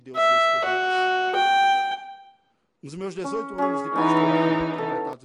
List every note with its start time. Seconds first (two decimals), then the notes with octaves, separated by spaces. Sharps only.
0.16 E5
0.65 F#4
1.35 G5
3.24 C#4
3.58 C#4 G#4
3.96 E3 B3 D#4 G#5
4.78 A4